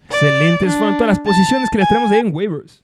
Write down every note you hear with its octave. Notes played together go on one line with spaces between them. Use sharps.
D5
D4
A5
G#5